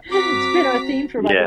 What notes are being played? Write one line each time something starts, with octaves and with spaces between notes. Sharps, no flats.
C4 F#4 A#5 D6 B6